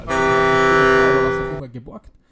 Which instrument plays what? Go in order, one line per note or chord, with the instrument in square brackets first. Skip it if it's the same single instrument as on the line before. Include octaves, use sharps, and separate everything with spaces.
[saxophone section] C3 E3